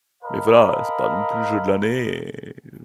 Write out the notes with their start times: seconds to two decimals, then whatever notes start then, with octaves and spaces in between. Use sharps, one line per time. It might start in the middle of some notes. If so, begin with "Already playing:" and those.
0.24 A4 A#4 C5 D#5 F5 B5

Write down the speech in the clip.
Mais voilà, c'est pas non plus le jeu de l'année. et,